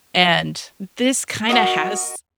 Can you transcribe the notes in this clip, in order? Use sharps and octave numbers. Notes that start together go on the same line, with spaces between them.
F#4 A#4 D#5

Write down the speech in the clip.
And this kind of has